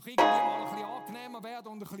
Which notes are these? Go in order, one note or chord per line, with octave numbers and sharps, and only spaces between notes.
C#3 D#4 G#4